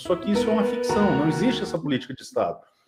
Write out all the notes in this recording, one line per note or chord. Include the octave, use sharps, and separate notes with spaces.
E4
B3 A#4
D#2 F#4 A#4 A#5